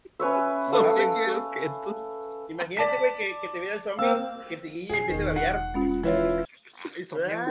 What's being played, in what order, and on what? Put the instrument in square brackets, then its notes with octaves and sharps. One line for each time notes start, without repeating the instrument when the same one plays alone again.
[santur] C#4 B4 C#5 E5
A4 F5
[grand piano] D5 A5 B6
[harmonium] A#3 C4 F5 [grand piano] E6
[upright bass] B2 [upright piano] G#4 C7
[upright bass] E1 [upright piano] D#3
[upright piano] F#5
[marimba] G#3 C#4 F4
[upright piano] E3 E4 F4 [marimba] B4 C#5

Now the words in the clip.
Son bien coquetos. Imagínate, güey, que, que te viera el zombie, que te guille y empiece a babear. Y son bien Ah.